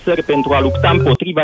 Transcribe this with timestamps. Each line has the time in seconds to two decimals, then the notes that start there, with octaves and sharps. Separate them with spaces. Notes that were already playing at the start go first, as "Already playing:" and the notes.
0.15 G#6
0.33 A5
0.48 F2
0.60 C#5
0.75 C3
0.89 G4
1.01 C#3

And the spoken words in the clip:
țări pentru a lupta împotriva